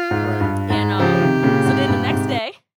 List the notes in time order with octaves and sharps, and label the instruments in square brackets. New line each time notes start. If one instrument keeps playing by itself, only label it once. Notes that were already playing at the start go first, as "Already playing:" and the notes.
Already playing: [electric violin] F4
[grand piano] G#2
G2
G#2
[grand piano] C#3 F3 [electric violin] G4
[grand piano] F3
C3 D#3
A#2 C#3
G#2 C3
G2 A#2
G#2 C3